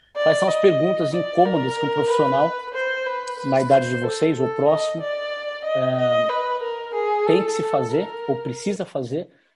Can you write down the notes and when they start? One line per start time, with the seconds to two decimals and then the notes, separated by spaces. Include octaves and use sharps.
0.16 D5
0.48 D#5
1.13 D5
1.45 A#4
2.10 B4
2.74 C5
3.06 B4
3.39 B4
3.71 C5
4.03 A4
4.36 A4
4.68 D#5
5.01 D5
5.65 D#5
5.97 D#5
6.29 B4
6.62 A#4
6.94 G#4
7.26 A4
7.91 A#4